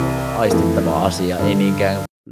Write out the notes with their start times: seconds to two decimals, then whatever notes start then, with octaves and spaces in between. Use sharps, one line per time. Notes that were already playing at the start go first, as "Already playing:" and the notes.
Already playing: C2 C3 E3
0.45 A#3
0.50 F2 E3 A3
1.39 G2 D3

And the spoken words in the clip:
aistittava asia, ei niinkään